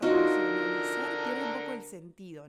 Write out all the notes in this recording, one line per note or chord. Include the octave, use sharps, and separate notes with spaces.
D3 D#4 F4 F#4 A#4